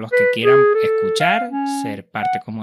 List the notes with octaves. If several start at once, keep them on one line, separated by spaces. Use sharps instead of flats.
B4
G#4
A4
F5
C#4
F#5